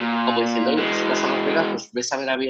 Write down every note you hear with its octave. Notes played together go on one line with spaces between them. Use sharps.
A#2
E3 G#3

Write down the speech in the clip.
como diciendo, oye, pues si vas a Las Vegas, pues ves a ver a mi,